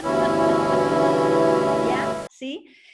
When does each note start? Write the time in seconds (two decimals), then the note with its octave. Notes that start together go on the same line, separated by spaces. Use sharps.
0.03 D2 G2 B2 E3 C#4 E4